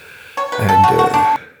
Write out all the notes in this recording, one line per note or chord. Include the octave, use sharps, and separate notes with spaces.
C#5
B4
A4
F#4
F#4
D4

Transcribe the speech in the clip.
and uh,